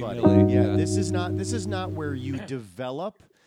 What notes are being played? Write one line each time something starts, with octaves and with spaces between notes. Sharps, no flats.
G2 D#4 F#4